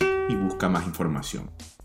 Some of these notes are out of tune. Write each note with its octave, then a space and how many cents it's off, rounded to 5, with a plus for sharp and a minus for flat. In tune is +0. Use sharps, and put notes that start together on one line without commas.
G4 -40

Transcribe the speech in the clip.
y busca más información.